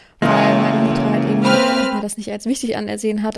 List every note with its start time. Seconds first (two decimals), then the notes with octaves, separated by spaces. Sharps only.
0.22 F#2 A2 C#3 E3 G#3 A#3 F4
1.44 C4 B4 F6